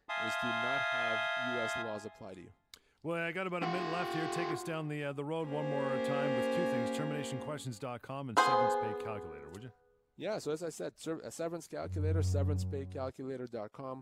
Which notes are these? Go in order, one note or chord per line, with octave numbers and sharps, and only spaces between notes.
E5 F5 G#5 A5 C6 D#6
F4 F#5
A#3 C#4 G4 A#4 C5 G#5
B3 G#4 C5 F#5 G#5
F#2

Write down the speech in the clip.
is to not have U.S. laws apply to you. Well, I got about a minute left here. Take us down the uh, the road one more time with two things: terminationquestions.com and severance pay calculator. Would you? Yeah, so as I said, a severance calculator, severancepaycalculator.com.